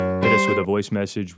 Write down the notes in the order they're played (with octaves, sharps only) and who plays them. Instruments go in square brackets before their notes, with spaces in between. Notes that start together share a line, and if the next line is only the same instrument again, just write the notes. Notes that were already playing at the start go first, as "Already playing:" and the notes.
Already playing: [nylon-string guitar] F#2
[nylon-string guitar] G3 [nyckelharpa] C5